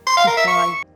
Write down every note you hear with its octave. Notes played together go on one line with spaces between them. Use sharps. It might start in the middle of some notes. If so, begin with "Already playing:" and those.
C6
F5
A#4
E5
C#6